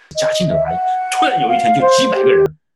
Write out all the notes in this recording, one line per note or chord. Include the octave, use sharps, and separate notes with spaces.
D#5
E5
F#5
F5
C5
G4